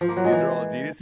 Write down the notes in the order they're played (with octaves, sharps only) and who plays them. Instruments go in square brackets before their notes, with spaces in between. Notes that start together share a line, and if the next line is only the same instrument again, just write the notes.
[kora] F3
A#3
F#3
G#3
E3